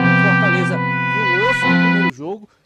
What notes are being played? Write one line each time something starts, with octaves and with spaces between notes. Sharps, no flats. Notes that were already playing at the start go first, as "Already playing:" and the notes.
Already playing: C3 F3 B3 F4 G4
B4
F3 C4 F4